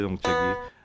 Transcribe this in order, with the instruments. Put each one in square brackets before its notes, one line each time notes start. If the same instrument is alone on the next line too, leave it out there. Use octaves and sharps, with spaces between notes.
[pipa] B3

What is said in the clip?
정책이